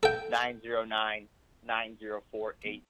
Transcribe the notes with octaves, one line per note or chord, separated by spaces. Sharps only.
A4 G5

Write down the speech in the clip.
nine zero nine nine zero four eight.